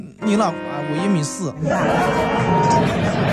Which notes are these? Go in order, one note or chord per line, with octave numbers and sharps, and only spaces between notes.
G2 F3 D#4 F5
C4 C#5
A4 A#4
C#3 F#3 A#5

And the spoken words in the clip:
你了？啊，我一米四。